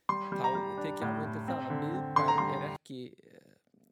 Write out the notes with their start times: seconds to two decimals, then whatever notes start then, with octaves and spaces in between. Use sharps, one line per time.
0.09 G3 C6
0.32 G3
0.44 A#5
0.55 G3
0.77 D4
1.02 A2
1.24 A2
1.48 C4
1.70 D3
1.94 C4
2.16 D3 C6
2.28 A#5
2.38 G3 C6